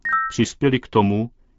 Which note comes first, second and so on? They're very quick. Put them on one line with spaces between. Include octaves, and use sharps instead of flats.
A#6 G6 E6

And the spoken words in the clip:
přispěli k tomu,